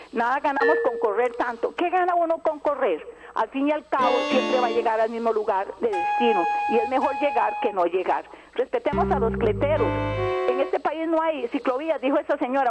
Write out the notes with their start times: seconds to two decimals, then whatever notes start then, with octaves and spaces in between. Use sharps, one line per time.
0.61 A#4 A6
3.99 B3 C4 D4 G#4 C#5
4.31 A3 F4 D#5
5.93 G#5
7.01 G#5
8.93 C2 G3
9.42 G#1
9.76 D4 E4 C5
10.15 F#4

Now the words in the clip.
Nada ganamos con correr tanto. ¿Qué gana uno con correr? Al fin y al cabo, siempre va a llegar al mismo lugar de destino y es mejor llegar que no llegar. Respetemos a los cleteros. En este país no hay ciclovías, dijo esta señora.